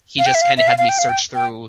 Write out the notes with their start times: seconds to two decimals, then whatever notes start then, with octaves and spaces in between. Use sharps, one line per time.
0.19 F5
0.26 G5
0.34 E5
0.42 F5
0.57 E5
0.67 F5
0.78 F5
0.89 G5
0.98 F5
1.09 G5
1.35 G5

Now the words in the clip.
He just kind of had me search through